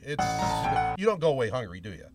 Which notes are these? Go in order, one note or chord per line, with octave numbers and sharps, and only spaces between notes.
A1 F#5
A1 A#5
A5
A2 G5
F#5